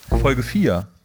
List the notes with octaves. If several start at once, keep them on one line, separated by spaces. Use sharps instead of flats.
A1 A#2